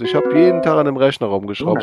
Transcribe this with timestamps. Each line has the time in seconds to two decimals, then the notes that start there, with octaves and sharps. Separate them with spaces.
0.04 F#4
0.15 B4
0.25 C4
0.35 E5
0.46 C5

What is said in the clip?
Ich habe jeden Tag an dem Rechner rumgeschraubt.